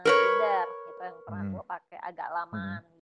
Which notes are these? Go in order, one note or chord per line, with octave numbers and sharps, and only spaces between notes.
A#4 B4 C#5